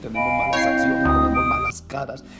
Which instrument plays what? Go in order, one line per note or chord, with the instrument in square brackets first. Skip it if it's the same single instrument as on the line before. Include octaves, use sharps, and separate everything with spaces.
[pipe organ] D#5 G#5 B5 [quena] F5 [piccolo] D7
[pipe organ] C4 E4 D#5 [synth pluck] C#5 C7 [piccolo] G6
[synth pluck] D2 [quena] D#6
[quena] D#6 [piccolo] D7